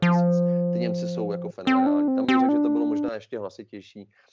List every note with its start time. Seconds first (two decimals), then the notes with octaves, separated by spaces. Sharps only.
0.02 F3
1.67 C4
1.86 D4
2.08 C4
2.28 C4
2.49 D4